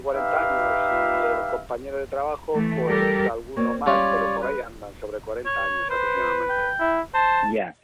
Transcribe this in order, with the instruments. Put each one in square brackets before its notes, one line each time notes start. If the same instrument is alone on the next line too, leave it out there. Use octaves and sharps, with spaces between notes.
[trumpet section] D#4 G4 B4 E5 F5
[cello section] E3 A3
G3 G4 A4 A#4
[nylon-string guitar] A#3 C4 D5 [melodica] C#5
[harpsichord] G3 C#4 F4 [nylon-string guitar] G#3 G4 [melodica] C#5 D5
[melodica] B4
[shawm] C#5
[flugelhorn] B4 [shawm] C5
[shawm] G5
[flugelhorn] E4
[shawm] C5 [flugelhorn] A5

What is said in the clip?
40 años y el compañero de trabajo, pues alguno más, pero por ahí andan sobre 40 años aproximadamente. Ya,